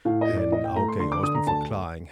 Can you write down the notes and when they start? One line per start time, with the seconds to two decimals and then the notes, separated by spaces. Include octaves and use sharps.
0.05 A2 F5
0.21 D#5
0.29 A2
0.37 D5
0.52 A2 D#5
0.64 G5
0.76 A3 A#5
0.88 C6
0.99 D3 C6
1.12 D6
1.23 D3 D#6
1.35 A#5
1.47 D2 A5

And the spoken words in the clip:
Han afgav også en forklaring.